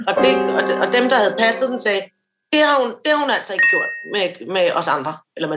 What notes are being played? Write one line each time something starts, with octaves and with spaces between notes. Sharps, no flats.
G3 C4 F#4 G#4 C5 C#5
A#6 E7